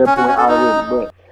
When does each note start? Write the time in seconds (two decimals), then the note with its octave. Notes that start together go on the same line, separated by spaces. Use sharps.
0.06 C#4
0.17 F#4
0.27 C#4
0.38 A4
0.48 D#4